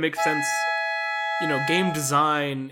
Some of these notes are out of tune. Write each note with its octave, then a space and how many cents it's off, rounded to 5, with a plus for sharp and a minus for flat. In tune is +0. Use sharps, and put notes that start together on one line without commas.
E5 +0 G#5 +20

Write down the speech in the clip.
makes sense. You know, game design